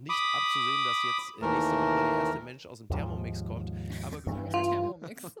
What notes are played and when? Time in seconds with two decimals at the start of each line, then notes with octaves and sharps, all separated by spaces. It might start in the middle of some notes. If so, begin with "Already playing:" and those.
0.09 B5 D6 D#6
1.42 D#2 E3 A3 A#4
2.90 D#2 G#2 F3
4.27 G2 E3
4.54 F4